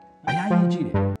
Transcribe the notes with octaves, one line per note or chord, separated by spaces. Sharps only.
G5
F3
G2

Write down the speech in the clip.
အရာရေးကြည့်တယ်